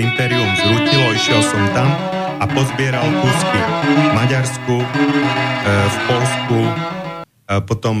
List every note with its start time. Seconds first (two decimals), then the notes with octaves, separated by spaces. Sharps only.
0.02 F#4
0.16 F#4
0.31 E4
0.44 F#4
0.58 E4
0.72 D4
0.86 E4
1.15 F#4
1.28 D4
1.42 B3
1.57 G3
1.71 F#3
1.84 E3
1.98 F#3
2.12 F#3
2.27 D3
2.49 C#3
2.55 B2
2.69 A2
2.93 B2
3.01 D3
3.11 F#3
3.26 G3
3.33 E3
3.39 F#3
3.48 B3
3.58 A3
3.67 E3
3.82 C#3
3.96 D3
4.10 B2
4.80 B2
4.94 C#3
5.08 C#3
5.22 B2
5.36 B2
5.64 A2
5.78 B2
5.92 A2
6.21 B2
6.48 C#3
6.63 E3
6.76 E3
6.90 F#3
7.04 E3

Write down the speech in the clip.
impérium zrutilo, išiel som tam, a pozbieral kúsky v Maďarsku, e, v Polsku, e, potom